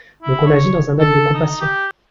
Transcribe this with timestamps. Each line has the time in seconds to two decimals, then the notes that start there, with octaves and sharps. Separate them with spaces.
0.22 E4
0.46 C#5
0.99 A4
1.34 D#4
1.61 G4